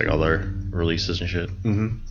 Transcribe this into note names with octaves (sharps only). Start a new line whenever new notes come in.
F1 G2 D4